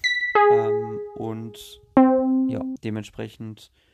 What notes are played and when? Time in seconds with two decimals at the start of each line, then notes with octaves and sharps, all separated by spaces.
0.04 B6
0.35 G#4
1.97 C4